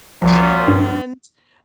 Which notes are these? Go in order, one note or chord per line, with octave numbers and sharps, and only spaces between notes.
C2 F#2 A#2 F3
G2